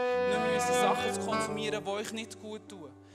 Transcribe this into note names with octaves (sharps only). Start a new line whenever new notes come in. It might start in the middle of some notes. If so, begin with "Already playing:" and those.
Already playing: B3
F#2
E3
F#2
E3
G3
G3
F#2
D3 A3
D3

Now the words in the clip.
nicht mehr Sachen zu konsumieren, die euch nicht gut tun.